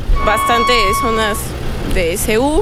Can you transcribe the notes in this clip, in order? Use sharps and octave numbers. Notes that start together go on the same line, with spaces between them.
G#3 B3 D4 C#6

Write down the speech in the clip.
bastante zonas de SU.